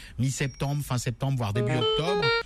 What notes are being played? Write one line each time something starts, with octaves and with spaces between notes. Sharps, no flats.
G#3
D#3
A4
G#4
A#4